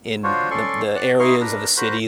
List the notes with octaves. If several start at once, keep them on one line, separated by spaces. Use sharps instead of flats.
D4 F4 F#4 C5 C#5
C#4 A4 D5 C6 C#6
D5 F#5 F#6
D#4 E4 C6 C#6 F6
D4 A#4 B4
F#4 A#4 C5 B5 F#6